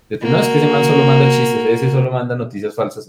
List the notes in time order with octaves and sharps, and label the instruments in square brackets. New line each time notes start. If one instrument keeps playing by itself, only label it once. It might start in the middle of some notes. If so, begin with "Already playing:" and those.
[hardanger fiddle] A#3 F#4